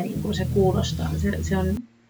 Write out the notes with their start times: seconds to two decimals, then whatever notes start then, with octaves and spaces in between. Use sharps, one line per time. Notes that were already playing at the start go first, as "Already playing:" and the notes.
0.15 E2 D#3
0.37 B2 D#3
0.51 G3
0.59 E2 E3
0.81 E2
0.92 D#3
1.00 E3
1.03 E2
1.08 D#3
1.24 E2 D#3
1.46 E2 E3